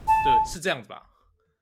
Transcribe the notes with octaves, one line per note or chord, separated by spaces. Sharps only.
A5